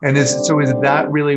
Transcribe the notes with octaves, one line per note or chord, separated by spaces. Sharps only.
D3 G3 C4 D#4 C5 D5
C5 D5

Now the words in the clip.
And is so is that really